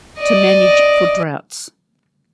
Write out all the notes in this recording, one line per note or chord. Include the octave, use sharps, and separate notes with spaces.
D5 D#5